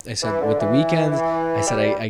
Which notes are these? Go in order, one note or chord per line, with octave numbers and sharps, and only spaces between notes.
E3
D3
E3
E3
G3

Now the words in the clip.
I said with the weekends, I said I, I